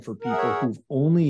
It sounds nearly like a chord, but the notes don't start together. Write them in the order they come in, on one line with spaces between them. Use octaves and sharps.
A#4 F#5 G#4 E5 C#5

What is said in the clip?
for people who've only